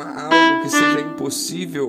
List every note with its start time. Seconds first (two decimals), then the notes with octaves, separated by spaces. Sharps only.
0.31 E4
0.73 D4